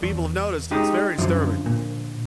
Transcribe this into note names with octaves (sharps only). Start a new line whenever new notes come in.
E2
G#3 D#4 G4
F#2 D3 F3
A#2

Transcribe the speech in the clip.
people have noticed. It's very disturbing.